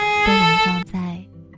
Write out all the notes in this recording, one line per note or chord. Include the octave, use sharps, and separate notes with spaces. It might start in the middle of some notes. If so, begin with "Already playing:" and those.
Already playing: G#4
A4